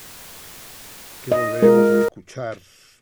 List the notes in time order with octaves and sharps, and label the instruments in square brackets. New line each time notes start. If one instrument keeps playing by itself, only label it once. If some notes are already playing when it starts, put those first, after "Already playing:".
[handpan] D#5
[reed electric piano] G#3 F4 [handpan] A#4